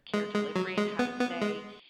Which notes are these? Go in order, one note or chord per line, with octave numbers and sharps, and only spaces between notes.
G#3
G#3
F#3
G#3
B3
B3
G#3